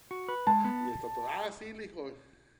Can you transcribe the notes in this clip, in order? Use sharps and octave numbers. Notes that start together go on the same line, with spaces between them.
F#4
B4
G#3 A5
B3